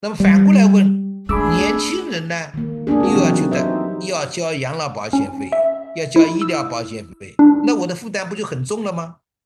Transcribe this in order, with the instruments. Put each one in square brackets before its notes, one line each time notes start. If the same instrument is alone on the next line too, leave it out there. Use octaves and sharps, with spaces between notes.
[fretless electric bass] G3
[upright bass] A3 [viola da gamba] D4 [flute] G#4 [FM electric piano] B5 D6 E6
[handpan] D#3 A#3
A#3 B3 D4 G#4
C4 F#4
E3 F#3 C4 D#4 G4
D#4 C5 E5
[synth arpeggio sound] C#4
E5
E4
E6
D4